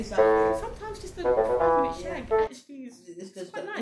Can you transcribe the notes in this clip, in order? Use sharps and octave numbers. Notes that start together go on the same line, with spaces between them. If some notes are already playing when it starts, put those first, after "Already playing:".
A2
B2
A2
B2
E3
A3